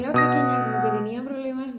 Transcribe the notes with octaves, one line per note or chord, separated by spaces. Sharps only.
B2 F#5 D#6 A#6